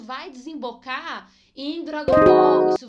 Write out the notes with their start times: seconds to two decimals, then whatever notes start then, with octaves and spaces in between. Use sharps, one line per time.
2.08 C5
2.13 D#5
2.17 D#4
2.22 G#4
2.26 F#4